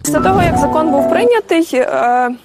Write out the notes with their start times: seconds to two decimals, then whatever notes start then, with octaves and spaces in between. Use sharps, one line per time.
0.07 D3
0.17 B2 E6
0.52 F#5
0.57 A5
0.86 F#5
0.98 E5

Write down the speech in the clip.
Після того, як закон був прийнятий, е,